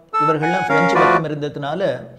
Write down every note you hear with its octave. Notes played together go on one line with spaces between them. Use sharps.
A4 E6
F#5 G#5
C#4 A#4 F5
F3 A3 F4 F#4 B4 D5